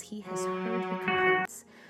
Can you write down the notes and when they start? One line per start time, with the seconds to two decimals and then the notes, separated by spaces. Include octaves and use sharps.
0.24 F#3
1.08 F#4